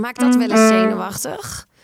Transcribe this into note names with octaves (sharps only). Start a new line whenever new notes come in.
B3
A3